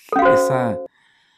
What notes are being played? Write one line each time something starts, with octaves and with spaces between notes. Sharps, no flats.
C#4 F#4 A4 C5 F5